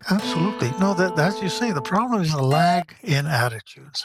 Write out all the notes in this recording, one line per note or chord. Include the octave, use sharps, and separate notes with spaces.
A3 B3
F5